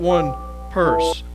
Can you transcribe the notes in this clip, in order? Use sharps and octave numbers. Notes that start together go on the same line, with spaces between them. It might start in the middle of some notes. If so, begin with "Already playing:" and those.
C5 G5 D6
E4 B4 E5 A5